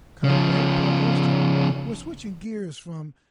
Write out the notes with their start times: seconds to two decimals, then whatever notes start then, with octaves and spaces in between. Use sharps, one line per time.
0.24 C#3 F3